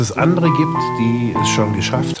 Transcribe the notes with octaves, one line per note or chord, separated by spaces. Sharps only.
C3 E3
B5 D6
B2 A5 C6
A2 E3 A5 C6
C3 E3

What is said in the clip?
es andere gibt, die es schon geschafft